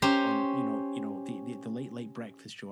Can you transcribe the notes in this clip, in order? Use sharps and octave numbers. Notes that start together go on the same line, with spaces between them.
C#4 G4 C5 A#5